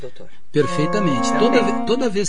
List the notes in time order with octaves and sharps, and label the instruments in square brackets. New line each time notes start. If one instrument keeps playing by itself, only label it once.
[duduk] F3 [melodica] C#5
[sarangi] A#3 [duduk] C4